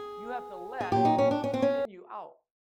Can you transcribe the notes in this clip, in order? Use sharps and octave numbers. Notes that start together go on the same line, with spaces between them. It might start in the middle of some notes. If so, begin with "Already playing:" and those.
Already playing: G#4
G#4
A#2 F#3 G4
D#4
C#4
D4
C#4
C4
C#4